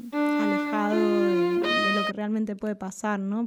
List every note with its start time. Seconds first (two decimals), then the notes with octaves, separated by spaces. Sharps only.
0.13 D4
0.91 F4
1.65 D#5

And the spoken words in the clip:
alejado de, lo que realmente puede pasar, ¿no?